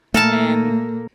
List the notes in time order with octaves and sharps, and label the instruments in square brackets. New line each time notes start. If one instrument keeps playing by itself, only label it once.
[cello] A#2 A#3 [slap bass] A3 [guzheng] A4 A#4 A5